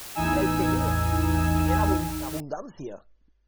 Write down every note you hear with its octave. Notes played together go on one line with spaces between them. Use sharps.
A1 E2 E3 D#4 G#5 E6